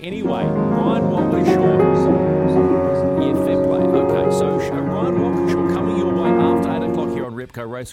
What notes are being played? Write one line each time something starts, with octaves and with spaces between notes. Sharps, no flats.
F2
F#3 A#3
D#3 G#3
F2 G#3
F2 A#3
F#3 C4
D#3
F2 D#4
F2 F4
F#3 F#4
D#3 F#4
F2 G#4
F2
F#3
D#3
F2
F#2 F#4
F#3
C#3
F#2
F#2 D#4
F#3
C#3
F#2
F#2 F4
F#3 G#4
C#3 A#4
F#2 G#4
F#2 G#4
F#3
C#3
F#2
F3
F#2
F3
F#2
F3
F#2
F3
F#2
F3 A#3
F#2
F3
F#2
F3